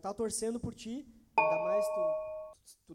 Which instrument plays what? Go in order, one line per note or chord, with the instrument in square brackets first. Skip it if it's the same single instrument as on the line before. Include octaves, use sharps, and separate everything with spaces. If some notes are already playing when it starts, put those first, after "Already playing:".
[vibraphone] D#5 C#6 [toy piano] A5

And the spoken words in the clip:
tava torcendo por ti, ainda mais tu, tu-